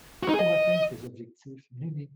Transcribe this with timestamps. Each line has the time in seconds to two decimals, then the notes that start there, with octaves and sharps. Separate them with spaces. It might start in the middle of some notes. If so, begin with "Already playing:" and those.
0.23 F#4
0.28 D#4
0.34 G#4
0.39 D#5